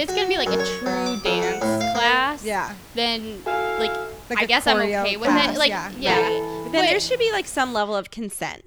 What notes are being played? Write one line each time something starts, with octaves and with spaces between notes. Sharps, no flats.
F#4
F#2
C#5
F#3
D6
F2
F#5
A2
F5
A#3
E4 F#4 A4 E5 F5 G#5
A#3 D4 C#5
E3 A4 A#5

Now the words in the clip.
it's gonna be like a true dance class, yeah then like, like I a guess I'm choreo okay with it. Like, yeah. yeah, Right. But then But- there should be like some level of consent.